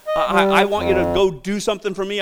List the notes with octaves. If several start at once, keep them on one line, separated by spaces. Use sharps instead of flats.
D#5
G3
F2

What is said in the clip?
I, I want you to go do something for me.